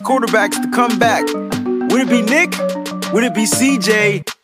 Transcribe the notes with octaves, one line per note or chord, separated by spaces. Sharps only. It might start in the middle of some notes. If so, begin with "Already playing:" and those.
Already playing: G3
C#4
B3
D4
B3
B3 G4
B3
D4
B4
D4 A4
G3
B3
B3 F#4
B3
B3
C#5
F#3 B4
D4
F#3
F#3 C#5
D4
F#3
F#3 D5
A3
D4
A3 D5
F#3
F#3
D3 D5